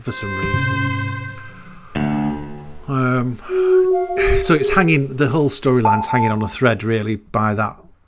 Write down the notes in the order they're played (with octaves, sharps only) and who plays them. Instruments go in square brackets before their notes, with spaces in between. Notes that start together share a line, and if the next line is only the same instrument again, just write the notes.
[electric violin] C5
[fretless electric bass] G#2 C3 C#4
[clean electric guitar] D2
[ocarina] F#4
F5
G4
G#4
[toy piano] A5